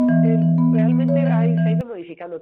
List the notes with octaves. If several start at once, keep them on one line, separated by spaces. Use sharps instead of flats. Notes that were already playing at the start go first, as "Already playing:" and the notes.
Already playing: B3 D#5
E3
E3
E3
B3
E3
B3
E3 C#5
E3
E3
E3